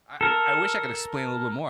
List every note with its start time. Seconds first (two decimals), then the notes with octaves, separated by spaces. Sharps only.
0.21 A4 A#4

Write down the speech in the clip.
I, I wish I could explain a little bit more.